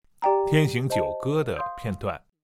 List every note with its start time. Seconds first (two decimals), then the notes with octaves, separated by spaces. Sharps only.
0.22 G4 D5 G5 A#5
0.90 C5 D#5 A5
1.56 F5 C6 D#6 G6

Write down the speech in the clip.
《天行九歌》的片段。